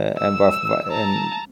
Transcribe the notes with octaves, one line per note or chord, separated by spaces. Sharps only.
E6
A5 A#5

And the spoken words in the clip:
en, waar, waar- en